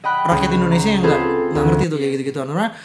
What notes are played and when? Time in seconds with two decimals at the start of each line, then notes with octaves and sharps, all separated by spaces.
0.04 D#5 G5 B5 F#6
0.31 C#2
0.72 A#5
1.03 C4 F4 G#4 A4 B4 C5
1.55 D2